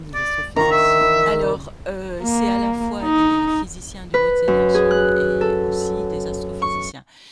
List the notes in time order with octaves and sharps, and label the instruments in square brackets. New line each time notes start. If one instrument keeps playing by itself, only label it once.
[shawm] D5
[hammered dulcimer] D#3 B5 C#6 [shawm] A#5
[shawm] E5
[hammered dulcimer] B5
[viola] A#3
D#4
[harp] B4
F#2
G#4
F#6
A4
C#6